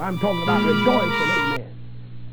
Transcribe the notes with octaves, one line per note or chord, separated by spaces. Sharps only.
B5 D6
A#2 G#3 F6
A#4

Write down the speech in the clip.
I'm talking about rejoicing. Amen.